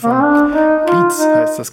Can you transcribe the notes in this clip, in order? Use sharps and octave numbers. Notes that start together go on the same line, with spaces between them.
A#3
C4
D4
D#4
F4
D#4